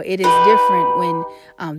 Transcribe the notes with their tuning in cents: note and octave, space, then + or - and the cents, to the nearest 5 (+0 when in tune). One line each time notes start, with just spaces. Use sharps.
D#4 +0 G4 +0 B4 +0